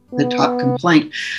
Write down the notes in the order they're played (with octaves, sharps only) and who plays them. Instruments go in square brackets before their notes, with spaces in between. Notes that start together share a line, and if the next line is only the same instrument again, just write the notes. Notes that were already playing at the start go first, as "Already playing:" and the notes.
[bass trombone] B3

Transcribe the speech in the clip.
the top complaint.